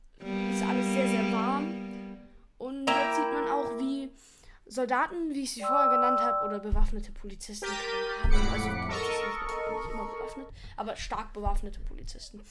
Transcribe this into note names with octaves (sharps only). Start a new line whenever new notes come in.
G3 A#3 B3
A#3 E4 G5 A#5
D5 G5 C6 E6
G4 A#4 G6 A6 B6 D#7
F2 A2 F#5 B5 D6 C#7
A4 A#4 D#5 C#6